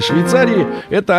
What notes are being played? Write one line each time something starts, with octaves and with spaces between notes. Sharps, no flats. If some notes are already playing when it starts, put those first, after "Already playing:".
Already playing: A#4
F3
C4
A#3
G#4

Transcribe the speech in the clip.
Швейцарии— это